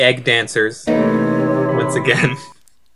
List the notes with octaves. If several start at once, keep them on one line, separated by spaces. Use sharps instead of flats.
C3 E3 A3 A#3 D#4 C#5
B5